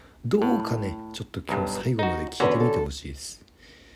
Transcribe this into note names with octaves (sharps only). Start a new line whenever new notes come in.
A2
B1 G2
D#4 F#4
E2 D3 C#4 F#4 B4
A4